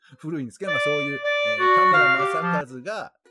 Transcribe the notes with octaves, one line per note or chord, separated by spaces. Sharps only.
D5
D5
F#4
F5
G4
F3